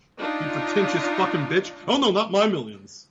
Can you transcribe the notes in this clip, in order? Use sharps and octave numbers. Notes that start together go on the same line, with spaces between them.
D4 D#4 F4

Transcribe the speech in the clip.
You pretentious fucking bitch. Oh no, not my millions.